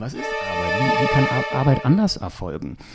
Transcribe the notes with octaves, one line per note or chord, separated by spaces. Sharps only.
A4 D5 D#5 A5